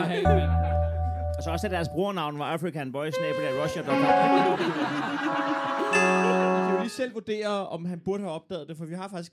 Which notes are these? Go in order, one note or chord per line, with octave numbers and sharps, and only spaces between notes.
E2 D5 F#5
C5
C#4 C5
C#5 F#5 G#5
C#4 E4
F#3 G#4 A5